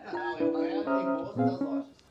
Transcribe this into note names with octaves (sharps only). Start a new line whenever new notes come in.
F4 A#5 G#6
D4 E4 B4
C#4 C5 E5 A#5 D#6 F6
A#2 B3 C4 G#4 F5
C#4